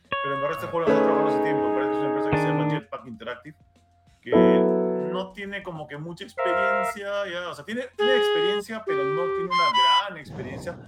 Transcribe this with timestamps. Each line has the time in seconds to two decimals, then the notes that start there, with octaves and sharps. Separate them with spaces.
0.12 C#5
0.87 A3 C#4 D#4 G#4 B4
2.33 D#3 D4
4.32 F#3 B3 E4 A4
6.38 A#4 C5 E5 F5
7.99 G#4
8.87 G4
9.50 C6
9.73 B5